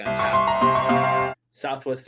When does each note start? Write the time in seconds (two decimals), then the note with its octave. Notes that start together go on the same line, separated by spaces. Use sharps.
0.05 C2
0.19 C#6
0.33 C2 C6
0.47 A#5
0.61 C3 C6
0.75 C#6
0.89 C3 F5
1.03 F5